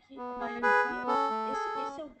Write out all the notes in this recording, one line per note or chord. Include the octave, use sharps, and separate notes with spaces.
B3
G#4
G#4 B4
B3
C#4 A4
A3
G#4
C#4